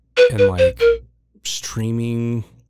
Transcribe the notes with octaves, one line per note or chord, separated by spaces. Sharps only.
B4
B4
C5
A#4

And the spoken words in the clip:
and like streaming